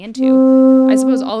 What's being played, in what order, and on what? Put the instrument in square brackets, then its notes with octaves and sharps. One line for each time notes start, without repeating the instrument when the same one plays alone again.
[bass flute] C4